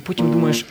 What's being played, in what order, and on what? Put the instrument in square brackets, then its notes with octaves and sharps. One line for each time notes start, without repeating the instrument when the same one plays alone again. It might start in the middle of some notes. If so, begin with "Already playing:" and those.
[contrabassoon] A#2